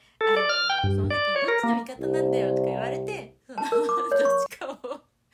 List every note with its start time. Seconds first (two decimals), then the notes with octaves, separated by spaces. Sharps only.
0.21 A4
0.37 D5
0.49 F6
0.70 G5
0.84 G2
1.10 D5
1.36 C#5
1.48 A#4
1.63 A#3
1.98 C2
3.58 A5
3.72 A#4
3.89 D6
4.11 C#5
4.25 C#6